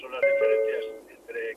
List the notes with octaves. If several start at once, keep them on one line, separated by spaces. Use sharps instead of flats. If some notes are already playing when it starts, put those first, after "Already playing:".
C#5 C7
A4